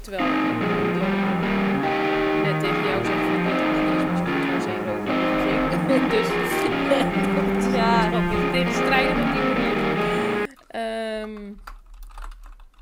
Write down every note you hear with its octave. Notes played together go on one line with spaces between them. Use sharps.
A#2 C4 D#4
A#2
F3 G#3
F3
F3 G3
F2
C#3 G3 A#3
C#3
G#2 D#4 G4
D#3
D#3
D#3
F3 F4 G#4
A#2
F3 D#4 G4
F3
F2 C4 D#4
D#3
F2
F2
D#3 C#4 F4
G#2
G#2
G#2
F2 C4 D#4
D#3
D#3
F2
F3 C4 D#4
F3 G4 A#4
F3 F4 G#4
A#2 D#4 G4
F3 C#4 F4
F2
F2 G3
F2
G#2
F3
F3
F3
F3 G#3
F3
A#3
F3 G#3 C4
F3 G#3 C4
D#3 A#3 C#4
C#4
G2 G#3 C4
D#3 G3 A#3
G#3
D#3 G3 A#3
F3 G#3
A#2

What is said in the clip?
Terwijl ik nu deel ik net tegen jou zeg van ik weet eigenlijk niet eens meer zo goed waar Zeerozen over ging. dus dat is Ja. wel een beetje tegenstrijdig op die manier. Ehm,